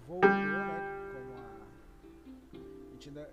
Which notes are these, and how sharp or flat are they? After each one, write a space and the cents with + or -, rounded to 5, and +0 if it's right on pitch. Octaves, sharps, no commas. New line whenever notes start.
G3 +10